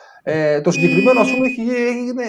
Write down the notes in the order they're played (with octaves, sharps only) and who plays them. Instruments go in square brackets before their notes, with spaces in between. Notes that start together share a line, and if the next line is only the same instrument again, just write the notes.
[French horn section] C4 [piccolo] D#7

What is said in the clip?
Ε, το συγκεκριμένο, ας πούμε, έχει, έχει,